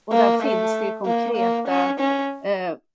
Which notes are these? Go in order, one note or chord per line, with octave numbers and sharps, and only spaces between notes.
A#3
A3
A#3
A#3
C#4
C#4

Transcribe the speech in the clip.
Och där finns det ju konkreta eh,